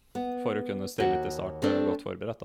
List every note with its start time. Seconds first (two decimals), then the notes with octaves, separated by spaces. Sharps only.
0.15 B3
0.98 D#2 F#4
1.62 A3 C4 D4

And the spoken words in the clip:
for å kunne stille til start eh, godt forberedt.